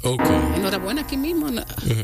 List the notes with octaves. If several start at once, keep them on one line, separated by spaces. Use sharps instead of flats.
F2 B2 D#3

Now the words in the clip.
Ok. Enhorabuena aquí mismo.